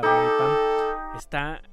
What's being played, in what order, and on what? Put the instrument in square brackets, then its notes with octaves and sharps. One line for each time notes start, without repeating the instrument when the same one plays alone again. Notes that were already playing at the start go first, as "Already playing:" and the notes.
[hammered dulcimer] D#4 G4 [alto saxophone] A4